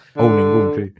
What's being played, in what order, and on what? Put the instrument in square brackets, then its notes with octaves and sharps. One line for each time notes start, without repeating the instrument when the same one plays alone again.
[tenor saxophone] D3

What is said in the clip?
Ou ningún, sí.